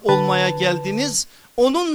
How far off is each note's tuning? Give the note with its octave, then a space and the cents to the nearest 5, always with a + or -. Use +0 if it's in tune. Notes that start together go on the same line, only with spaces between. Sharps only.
D3 +0 B4 +0 A5 +0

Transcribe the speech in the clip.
olmaya geldiniz. Onun